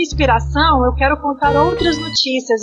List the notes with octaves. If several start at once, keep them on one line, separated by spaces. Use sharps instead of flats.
C#2
G1 D2 A#4
A2 B5